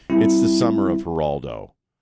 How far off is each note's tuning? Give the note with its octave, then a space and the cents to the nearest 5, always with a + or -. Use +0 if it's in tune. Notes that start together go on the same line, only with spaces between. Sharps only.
G3 +0 C4 +0 E4 +0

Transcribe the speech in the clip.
It's the summer of Geraldo.